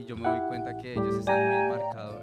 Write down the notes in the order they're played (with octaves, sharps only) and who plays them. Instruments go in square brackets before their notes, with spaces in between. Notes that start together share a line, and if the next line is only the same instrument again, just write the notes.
[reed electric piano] E4 G4 F#5
[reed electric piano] A2 G3 [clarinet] G4
[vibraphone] G4 [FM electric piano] D5 G5 A#5 [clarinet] G#5